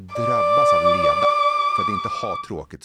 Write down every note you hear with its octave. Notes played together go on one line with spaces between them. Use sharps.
D5 D6